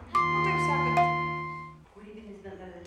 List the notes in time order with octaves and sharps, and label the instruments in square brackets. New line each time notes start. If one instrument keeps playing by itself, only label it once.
[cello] D#2 F4 [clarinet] C6 [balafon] D6
[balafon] F5